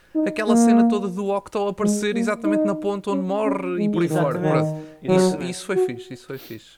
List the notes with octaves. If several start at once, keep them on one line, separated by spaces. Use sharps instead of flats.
D#4
A#3
G#3
A#3
D#4
C#4
C#4
G#3
D#3
D#3
F#3
F#4